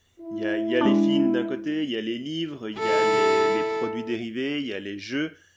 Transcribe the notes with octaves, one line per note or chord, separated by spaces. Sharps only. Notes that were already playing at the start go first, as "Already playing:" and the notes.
E4
G#3 D4
E4 A4